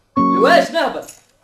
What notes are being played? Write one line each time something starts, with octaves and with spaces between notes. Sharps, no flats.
F#3 A#3 C#4 C#6